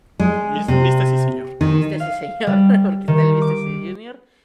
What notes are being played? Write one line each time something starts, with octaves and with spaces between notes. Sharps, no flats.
G#3
C3
D#3
F5
G3
D#3
D6